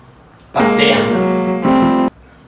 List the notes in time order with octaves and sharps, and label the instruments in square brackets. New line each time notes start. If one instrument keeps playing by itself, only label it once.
[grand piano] G#3 A#3
[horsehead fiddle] F#3
[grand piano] G3 A3 [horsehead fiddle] C4
[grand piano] F3 G3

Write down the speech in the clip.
paterna.